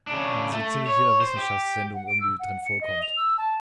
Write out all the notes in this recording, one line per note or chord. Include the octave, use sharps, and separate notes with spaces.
C#3 D4
A3
C#5
C5
G4
F#5
D7
E6
F#5
C#7
D#5
F7
E6
A5